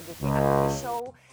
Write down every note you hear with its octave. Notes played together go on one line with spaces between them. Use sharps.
C#2